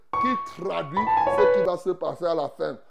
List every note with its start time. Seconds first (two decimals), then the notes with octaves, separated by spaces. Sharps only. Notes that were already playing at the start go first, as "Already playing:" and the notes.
0.13 C#6
0.97 B5
1.07 A5
1.17 G#5
1.27 C#5
1.38 B4